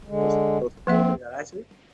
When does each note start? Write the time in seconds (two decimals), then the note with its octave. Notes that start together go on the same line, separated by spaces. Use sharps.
0.07 D3 G#3
0.87 F3 A#3 C4 E5